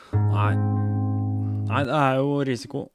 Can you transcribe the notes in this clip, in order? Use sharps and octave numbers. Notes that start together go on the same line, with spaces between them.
G#2
C4
C4